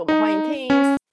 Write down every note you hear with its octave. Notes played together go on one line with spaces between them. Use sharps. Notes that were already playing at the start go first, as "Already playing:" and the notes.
D#4
C#4